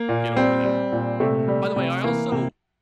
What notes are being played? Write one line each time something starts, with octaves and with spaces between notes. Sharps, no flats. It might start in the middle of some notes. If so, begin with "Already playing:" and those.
Already playing: A#3
A#2
G3 C4
G3
A#2
C3 A3
G3
C3
E3 A#3
C3